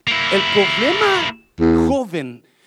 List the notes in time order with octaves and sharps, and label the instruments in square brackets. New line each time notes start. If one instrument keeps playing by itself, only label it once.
[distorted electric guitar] A#3 E4
[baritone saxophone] E2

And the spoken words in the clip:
el problema, joven